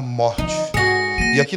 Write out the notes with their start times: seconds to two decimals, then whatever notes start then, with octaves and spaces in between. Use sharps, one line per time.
0.38 D3 F3 D#4
0.74 G#2 F#4 G#4 A#6 C#7
1.18 G3 A#3 A#6 D#7